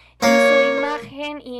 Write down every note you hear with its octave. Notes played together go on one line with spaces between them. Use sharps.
A#3 C#5